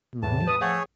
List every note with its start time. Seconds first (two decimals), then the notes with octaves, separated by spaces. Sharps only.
0.22 E2 A2 E3 A5
0.48 B4 D#6
0.61 F3 A3 G#4 C#5 F5 F#5 C#6